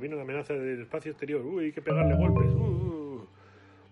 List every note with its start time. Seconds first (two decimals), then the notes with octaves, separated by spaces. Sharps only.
1.90 D#3
2.01 E2
2.13 F3
2.25 A2
2.36 C3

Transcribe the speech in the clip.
Viene una amenaza del espacio exterior. Uy, hay que pegarle golpes. Uh, uh.